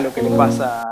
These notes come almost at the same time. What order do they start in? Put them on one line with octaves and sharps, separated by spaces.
A#3 A#2 C4 F3 C#4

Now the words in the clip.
lo que le pasa